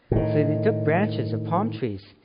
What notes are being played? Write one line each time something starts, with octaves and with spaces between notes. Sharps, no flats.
A2 D#3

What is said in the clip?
So they took branches of palm trees